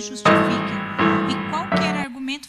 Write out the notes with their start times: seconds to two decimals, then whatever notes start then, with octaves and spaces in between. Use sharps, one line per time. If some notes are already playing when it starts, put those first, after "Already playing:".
Already playing: G#3
0.25 G#1 G2 E3 A3 D#5
0.99 G#1 G2 E3 A3
1.72 F#2 D3 F#3 A3 E5